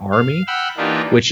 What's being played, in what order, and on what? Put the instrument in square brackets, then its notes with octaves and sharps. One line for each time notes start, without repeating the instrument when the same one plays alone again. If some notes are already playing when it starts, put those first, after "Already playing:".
[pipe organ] F5
F#5 G5 B5 E6 F6
E3 A#3 D4 D#4 F4 G4